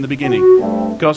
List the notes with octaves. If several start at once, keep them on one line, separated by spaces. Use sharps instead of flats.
F#4
G2 A3 C4